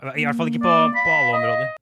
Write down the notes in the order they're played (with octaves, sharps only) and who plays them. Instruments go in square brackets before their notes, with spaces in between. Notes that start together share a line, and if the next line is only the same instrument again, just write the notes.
[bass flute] A#3
[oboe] D5
[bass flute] F5 [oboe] B5
[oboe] D#5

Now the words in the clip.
I hvert fall ikke på, på alle områder.